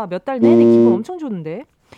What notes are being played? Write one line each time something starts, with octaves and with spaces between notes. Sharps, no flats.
A#2